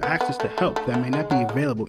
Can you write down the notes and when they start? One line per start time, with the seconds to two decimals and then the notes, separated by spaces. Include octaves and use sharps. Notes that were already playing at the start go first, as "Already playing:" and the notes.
0.03 B3
0.21 B3
0.40 A3
0.58 A3
0.76 A3
0.94 A3
1.13 G#3
1.31 F#3
1.49 G#3